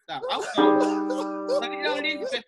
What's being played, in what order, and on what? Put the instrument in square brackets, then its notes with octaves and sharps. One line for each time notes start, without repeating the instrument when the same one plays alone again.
[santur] G3 [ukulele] D#4 G#4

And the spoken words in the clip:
stuff. Hold on. but you know, Elizabeth